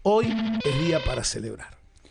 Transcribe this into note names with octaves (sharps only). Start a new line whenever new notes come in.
A3 A#3
B4 C5